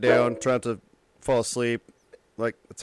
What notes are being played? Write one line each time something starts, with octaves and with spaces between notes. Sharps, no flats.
E4 G#4 A#4 B4 C#5 E5